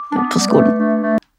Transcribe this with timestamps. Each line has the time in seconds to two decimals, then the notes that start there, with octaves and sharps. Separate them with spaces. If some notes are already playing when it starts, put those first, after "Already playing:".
Already playing: D6
0.12 D4
0.17 B3 D6
0.40 G3
0.49 A3 B4
0.79 A3 D4
1.02 A3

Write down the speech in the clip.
på skolen.